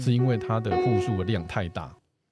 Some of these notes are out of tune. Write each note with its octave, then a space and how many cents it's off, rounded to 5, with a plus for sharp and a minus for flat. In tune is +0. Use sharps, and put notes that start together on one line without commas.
F#4 +5
F#4 -25